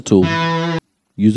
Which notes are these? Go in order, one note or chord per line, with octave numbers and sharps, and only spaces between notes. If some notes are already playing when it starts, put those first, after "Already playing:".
E3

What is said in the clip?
tool. Use